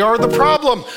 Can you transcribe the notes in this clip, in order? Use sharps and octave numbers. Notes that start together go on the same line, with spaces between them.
D#3 F#3 A#3 D#4 A#4
A#4